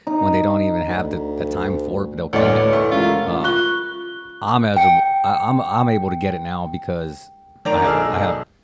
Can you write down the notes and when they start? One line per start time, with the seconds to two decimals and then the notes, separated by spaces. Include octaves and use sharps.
0.07 D#4
0.89 D2
2.33 D2 A2 E3 A3 A#3 C#5 D5
2.73 G2 A3
2.91 C#2 D3 F4 G4 A#4
3.43 F4 C#6 F#6 G7
4.77 G5 C#7
7.65 D#3 D4 D5 A#5 D7 F7
7.84 B1 G#4 A4 D#5 E6 F6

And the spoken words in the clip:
when they don't even have the, the time for it, but they'll claim it. Uh, I'm eligible. I, I'm I'm able to get it now because I have I have